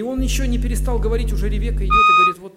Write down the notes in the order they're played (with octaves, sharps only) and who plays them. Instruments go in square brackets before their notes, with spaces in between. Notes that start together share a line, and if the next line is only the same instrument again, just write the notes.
[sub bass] G1
[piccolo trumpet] D#6